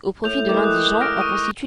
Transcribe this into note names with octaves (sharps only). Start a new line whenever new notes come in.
A2 G6 F7
D#3 G#3 D6
D#6 F#6
F6 A#6 D7
C#6 D#6 D#7